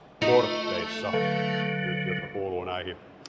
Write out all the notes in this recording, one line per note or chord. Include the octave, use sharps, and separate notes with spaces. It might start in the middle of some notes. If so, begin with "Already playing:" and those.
A3 D#4 F4 D#5
D3 F#3 A4 B4 F5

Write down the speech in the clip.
kortteissa, nyt, jotka kuuluu näihin,